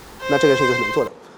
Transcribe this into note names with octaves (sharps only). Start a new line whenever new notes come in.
C5
C6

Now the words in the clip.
那这个事情就是能做的，